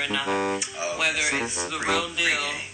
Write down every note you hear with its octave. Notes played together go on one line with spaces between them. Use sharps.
G#2
G2
C#3
A#2
F2
G2